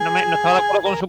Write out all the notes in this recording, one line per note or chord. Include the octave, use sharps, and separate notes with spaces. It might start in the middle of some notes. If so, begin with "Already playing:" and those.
Already playing: G#4
A#4